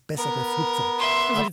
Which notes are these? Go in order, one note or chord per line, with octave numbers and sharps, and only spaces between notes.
B3 A#4
E5 C6